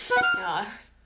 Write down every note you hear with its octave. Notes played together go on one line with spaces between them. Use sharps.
B4
F#5
F6